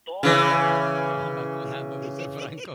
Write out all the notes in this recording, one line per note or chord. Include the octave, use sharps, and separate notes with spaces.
C#3 E3